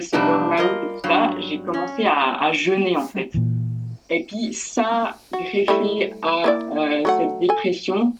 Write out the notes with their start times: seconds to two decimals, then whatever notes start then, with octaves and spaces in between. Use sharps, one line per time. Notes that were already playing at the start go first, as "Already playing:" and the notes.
0.13 F2 C3 G3 B3 D4 D#4
0.57 G3 F4 A#4 D#5
1.04 G2 F#3
1.74 C#4
3.34 A#2 E3
5.33 F#4
5.68 G3 A3 E4
6.44 A#3 E4 D5
7.05 F#3 A3 F#5
7.49 A4 G#5